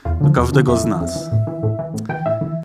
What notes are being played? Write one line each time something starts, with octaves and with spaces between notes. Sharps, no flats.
E2 F4
D3 F3
E2
D3 F3
F2 E5
E3
F2
E3
A2
E3
A2
E3
A2
E3 G5
A2 E5
E3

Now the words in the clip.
do każdego z nas.